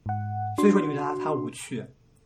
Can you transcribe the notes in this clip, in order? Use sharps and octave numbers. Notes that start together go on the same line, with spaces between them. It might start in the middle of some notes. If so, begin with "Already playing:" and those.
G#2 F#5
D4 F#4 C6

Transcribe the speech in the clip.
所以说你会觉得它它无趣。